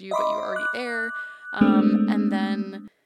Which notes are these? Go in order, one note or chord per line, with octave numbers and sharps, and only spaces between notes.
D#5 E5 B5 C6 D6
D6 F#6
G#3 A3 B3 C4 D4